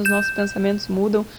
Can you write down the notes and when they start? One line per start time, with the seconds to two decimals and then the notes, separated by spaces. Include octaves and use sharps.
0.05 G6 E7